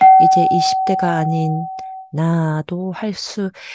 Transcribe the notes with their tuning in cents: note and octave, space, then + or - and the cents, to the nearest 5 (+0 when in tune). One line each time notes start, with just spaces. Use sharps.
F#5 +45